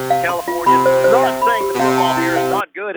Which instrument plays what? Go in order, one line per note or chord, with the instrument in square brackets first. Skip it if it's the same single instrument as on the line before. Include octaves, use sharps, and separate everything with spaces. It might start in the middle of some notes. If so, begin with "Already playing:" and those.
Already playing: [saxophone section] C3
[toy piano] F5
C6
F4
[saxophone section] C3 [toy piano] B5
[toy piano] C5
C5
E5
B5
G4
[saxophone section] B2
[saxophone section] C3 [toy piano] F5
[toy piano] A5
E4
F5